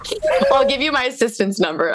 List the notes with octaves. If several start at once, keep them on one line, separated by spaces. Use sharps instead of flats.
D#5
C5
C#5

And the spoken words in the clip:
I'll give you my assistant's number.